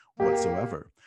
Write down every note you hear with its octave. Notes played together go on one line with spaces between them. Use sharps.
A#3 G4